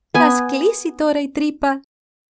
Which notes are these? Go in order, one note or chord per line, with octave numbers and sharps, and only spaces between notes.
B3 G#5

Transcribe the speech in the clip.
«Ας κλείσει τώρα η τρύπα».